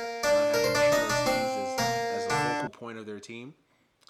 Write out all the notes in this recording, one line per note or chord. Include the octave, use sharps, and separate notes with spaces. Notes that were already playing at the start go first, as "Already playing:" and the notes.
Already playing: A#3 A#4
D4 D5
A#4
C5
D4 D5
D#4 D#5
D4 D5
C4 C5
A#3 A#4
D3 D4